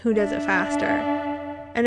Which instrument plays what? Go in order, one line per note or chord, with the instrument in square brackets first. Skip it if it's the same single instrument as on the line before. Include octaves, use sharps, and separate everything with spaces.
[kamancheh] D4 E5